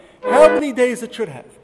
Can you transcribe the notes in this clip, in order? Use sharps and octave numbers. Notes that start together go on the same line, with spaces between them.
G#3 D4 F4 B4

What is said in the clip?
how many days it should have.